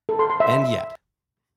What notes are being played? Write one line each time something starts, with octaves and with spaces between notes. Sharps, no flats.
A4
C6
C6
E5